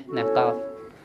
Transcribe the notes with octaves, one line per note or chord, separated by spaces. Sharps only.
C#4 E4 F#4 A4 C#5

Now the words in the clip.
นะก็